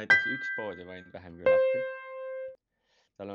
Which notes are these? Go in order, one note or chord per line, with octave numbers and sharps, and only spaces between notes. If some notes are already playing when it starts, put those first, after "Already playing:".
G6 B6
C5